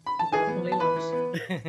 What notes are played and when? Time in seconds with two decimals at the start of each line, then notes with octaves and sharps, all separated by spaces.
0.06 B5
0.19 A5
0.32 E3 G#4 G#5
0.48 B3
0.65 B3
0.72 A5
0.80 E3 B4 B5
0.96 E3
1.12 B3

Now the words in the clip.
Cuidado com leilões.